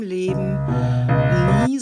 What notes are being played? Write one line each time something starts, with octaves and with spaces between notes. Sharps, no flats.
C#2
B2
C#2
C3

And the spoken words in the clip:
Leben nie